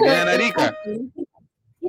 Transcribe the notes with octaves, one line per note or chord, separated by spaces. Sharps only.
D#5